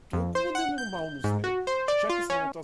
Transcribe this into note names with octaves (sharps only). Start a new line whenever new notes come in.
F2
C5
F#5
G6
G#2
F#4
C5
D5
F4
C#4